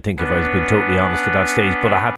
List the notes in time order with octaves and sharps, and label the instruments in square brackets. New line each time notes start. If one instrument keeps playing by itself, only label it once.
[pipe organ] B3 C#4 D4 B4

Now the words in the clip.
think, if I was being totally honest at that stage, but I had